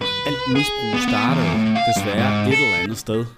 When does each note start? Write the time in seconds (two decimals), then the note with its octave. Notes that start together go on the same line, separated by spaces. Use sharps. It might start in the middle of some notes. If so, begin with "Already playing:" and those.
0.02 B4
0.56 G#4
0.94 B3
1.08 B3
1.29 E2
1.54 A2
1.75 F5
1.96 G2
2.18 G#2
2.51 A4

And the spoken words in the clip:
Alt misbrug starter jo desværre et eller andet sted.